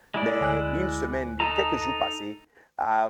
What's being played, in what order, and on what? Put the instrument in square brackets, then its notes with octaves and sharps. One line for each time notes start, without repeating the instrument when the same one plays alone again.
[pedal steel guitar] G#3 E4 D5
[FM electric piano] D2 G#5 F#6
[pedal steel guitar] D#4 A4 A#5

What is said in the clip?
mais une semaine, quelques jours passés,